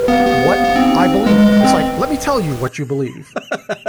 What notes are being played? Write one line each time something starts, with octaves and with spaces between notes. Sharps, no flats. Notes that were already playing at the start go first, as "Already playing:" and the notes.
Already playing: G4 B4
B3 F5
B3 G4
C5
F5
B3
C4 D#4
G4
C5
G#3 B4
G#3
D#5
G#3
C4 G5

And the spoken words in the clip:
what I believe. It's like, let me tell you what you believe.